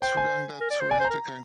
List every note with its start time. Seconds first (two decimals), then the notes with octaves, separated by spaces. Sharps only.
0.02 C5 G5
0.17 G#5
0.61 A#4
0.71 D5
0.80 C5
0.90 D5 G#5
1.00 C5
1.05 A#5
1.10 A#4